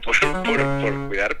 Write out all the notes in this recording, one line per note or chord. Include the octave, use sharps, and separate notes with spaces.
D3
F#3
A#3
C#3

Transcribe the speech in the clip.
por, por, cuidar,